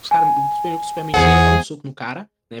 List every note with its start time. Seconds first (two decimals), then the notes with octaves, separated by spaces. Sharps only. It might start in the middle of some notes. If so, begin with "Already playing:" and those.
0.11 G#5
1.14 E2 G#4 C5 F#5